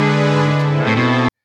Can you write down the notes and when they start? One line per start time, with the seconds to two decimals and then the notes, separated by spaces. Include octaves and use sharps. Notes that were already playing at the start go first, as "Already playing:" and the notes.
Already playing: D3 G#3 D4 G#4 B4
0.41 C4 E4 A4
0.87 A2
0.97 B2